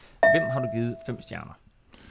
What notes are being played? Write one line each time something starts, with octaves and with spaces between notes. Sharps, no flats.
E5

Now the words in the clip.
Hvem har du givet fem stjerner?